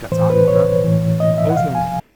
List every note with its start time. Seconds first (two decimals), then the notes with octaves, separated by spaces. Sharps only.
0.12 A2 E3 C5
0.30 B4
0.48 C#5
0.84 A2 E3
1.20 D#5
1.38 E5
1.50 F#5
1.56 C3 F3 F5
1.75 G#5